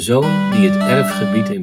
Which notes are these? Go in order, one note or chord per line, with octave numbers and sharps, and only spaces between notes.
G3 B4
G3 D5
D4 E5
G3 D5